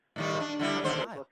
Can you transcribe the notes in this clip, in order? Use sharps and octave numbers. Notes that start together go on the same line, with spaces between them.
A2 D#3 G3
D4
D3 G3 E4
D#2 D3 C5